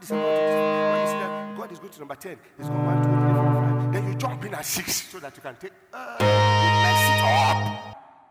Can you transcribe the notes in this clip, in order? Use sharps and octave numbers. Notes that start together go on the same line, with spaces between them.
D#3 G#3
B2 D3
G#2 A#4 D#5